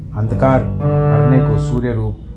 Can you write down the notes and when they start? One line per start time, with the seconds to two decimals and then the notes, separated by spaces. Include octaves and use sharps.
0.24 G1
0.80 D3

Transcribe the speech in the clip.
अंधकार, हरने को सूर्य रूप